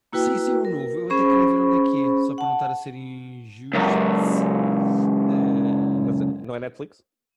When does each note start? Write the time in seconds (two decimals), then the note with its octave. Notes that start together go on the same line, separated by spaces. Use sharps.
0.13 A#3 E4 F#4 B4 G5
0.65 A#4
1.10 C#4 G#4 C5 B5 C#6
2.38 F#5 A5
3.74 C#2 F#2